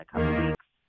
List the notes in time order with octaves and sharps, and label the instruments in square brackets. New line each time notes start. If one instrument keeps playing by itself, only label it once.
[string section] D#2 D#3 A#3